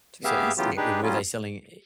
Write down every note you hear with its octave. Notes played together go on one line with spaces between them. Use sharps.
B3 G4 G#4 E5 F5
C#3 E3 F#3 B3 F4 G4
D4 D#4 G4 G#4 B4
A2 F#3 G3 C#4 F4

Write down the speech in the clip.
To be So honest, It- were they selling?